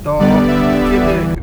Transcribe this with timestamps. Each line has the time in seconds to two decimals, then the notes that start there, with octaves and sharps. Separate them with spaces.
0.19 D3 G3 B3 D5
0.48 E5
1.04 E3